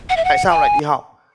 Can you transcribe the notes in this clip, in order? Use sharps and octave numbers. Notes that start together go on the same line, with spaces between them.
F#5
E5
F#5
G#5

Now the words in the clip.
tại sao lại đi học,